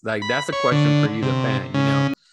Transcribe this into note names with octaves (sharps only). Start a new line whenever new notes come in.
B5
C#5
D3
C3
C#3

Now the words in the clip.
Like that's a question for you, the fan, you know